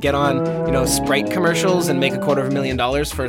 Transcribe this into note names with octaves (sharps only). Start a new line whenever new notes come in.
E3
E3
C#3
G#2
E3
F3
G3
G3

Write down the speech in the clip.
get on, you know, Sprite commercials and make a quarter of a million dollars for